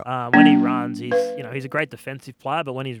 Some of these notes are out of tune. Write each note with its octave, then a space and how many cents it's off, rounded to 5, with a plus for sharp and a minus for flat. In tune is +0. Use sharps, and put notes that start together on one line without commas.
F#3 +30 A#3 +15 D4 -25
B4 +0 F5 -20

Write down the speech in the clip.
Uh, when he runs, he's you know he's a great defensive player, but when he's